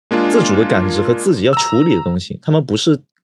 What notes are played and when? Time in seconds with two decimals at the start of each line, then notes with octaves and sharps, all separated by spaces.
0.11 G#3 A#3 D4 F4
1.53 A#5 E6